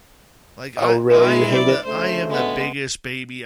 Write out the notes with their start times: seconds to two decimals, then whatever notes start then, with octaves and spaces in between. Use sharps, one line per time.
1.09 G2 G#3 E4
1.54 D5
1.84 D2 C#3 A3 C5
2.30 G#3 B3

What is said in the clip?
Like, oh, I, really? I you hate the, it? I am the biggest baby.